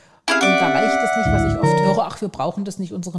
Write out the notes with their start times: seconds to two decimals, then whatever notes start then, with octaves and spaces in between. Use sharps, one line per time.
0.28 C4 C#4 E4 G4 G#4 F5
0.41 D5 E5 F#5
1.25 A1 D2 G#2 E4
1.63 D3 F3 A#4 C#5 D5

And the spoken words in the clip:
Und da reicht es nicht, was ich oft höre, ach, wir brauchen das nicht, unsere